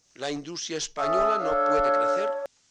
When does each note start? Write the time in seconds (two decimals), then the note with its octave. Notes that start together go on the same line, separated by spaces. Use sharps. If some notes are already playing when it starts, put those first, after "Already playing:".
0.97 C#4 A4 E5 D#6
1.39 D4 A4 C#5 F5